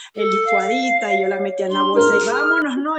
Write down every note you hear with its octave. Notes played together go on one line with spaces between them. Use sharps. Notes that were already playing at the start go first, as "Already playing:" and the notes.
A4
F5
C#5
D4 C6
G#4 A#4 F6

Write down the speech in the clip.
licuadita y yo la metía en la bolsa y vámonos, ¿no?